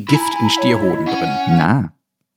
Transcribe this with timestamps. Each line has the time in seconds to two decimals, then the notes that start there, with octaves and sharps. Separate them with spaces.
0.08 E4 B5
0.15 G#5
0.20 A#5
0.32 G#5
0.45 A#5
0.57 C#5
0.83 D#5
1.07 C#4 F#5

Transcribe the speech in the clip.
Gift in Stierhoden drin. Na,